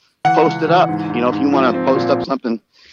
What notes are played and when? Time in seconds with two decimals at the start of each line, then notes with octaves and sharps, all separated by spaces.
0.25 E3 F#5
0.45 C#2
0.68 E3
0.89 G#2
1.10 G#2
1.32 G#2
1.52 F3
1.74 C4
1.95 A#2